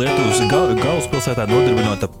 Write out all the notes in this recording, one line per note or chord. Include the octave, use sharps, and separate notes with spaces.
C#3 F#3 D4
E4
F#4
G#4
F#4
B2 F#3
E4
B2 F#3
B3
C#4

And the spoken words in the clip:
Lietuvas ga galvaspilsētā nodarbinot ap